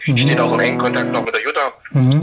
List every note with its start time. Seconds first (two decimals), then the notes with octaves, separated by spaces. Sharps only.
0.18 B2 E3 G3 C#4 E4
0.83 D3 G3 C#4 E4